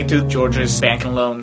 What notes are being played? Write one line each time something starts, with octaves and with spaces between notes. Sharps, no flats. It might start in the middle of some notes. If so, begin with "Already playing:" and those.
Already playing: D#2 C#3
C2 A#2 A#3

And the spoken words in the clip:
into George's bank and loan